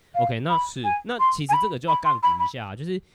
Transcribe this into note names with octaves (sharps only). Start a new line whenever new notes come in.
F5
B5
G#5
C6
G#5
B5
B5
C6
B5
B5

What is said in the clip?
OK，那是那其实这个就要干股一下，就是